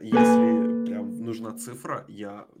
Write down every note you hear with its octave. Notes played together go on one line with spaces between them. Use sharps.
A#3 A4 B4 G#5